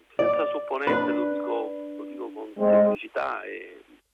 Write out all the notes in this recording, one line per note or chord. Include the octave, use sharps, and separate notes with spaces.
D5
D4 B4
G#3 C4